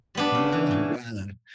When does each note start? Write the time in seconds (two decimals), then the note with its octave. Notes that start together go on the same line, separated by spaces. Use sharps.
0.15 G3 B3 D4
0.35 C#3
0.52 E3
0.71 C#3